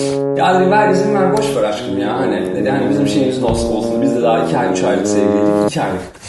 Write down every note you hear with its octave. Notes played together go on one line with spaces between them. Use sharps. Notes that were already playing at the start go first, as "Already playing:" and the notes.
Already playing: C#3
C#3
B2
F#2
G#2
A#2
A#2
E2
F#2
G#2